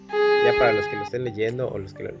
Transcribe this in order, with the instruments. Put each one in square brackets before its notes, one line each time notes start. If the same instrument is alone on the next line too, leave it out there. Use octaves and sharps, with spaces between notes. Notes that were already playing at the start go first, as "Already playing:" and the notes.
[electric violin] G#4